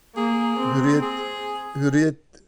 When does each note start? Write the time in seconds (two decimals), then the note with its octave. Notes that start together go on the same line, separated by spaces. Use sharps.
0.16 A#3 G#4
0.59 C4
1.02 G#4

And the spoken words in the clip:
Hürriyet Hürriyet